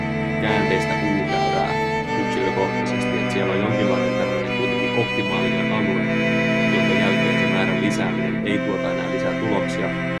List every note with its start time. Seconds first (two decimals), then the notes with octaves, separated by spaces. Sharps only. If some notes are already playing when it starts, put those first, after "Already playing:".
Already playing: E2 D3 A3 E4 A4
0.48 A4
1.28 G4
1.68 A4
2.07 B2 G3 B3 D4 A4
2.89 B4
3.68 C5
4.48 B4
5.28 C3 E3 A3 E4
6.08 B4
8.47 C3 F3 C4 E4 C5